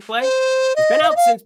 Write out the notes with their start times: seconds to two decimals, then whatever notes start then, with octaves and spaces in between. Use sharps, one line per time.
0.21 C5
0.76 D#5
1.03 F5
1.10 D#5
1.16 F5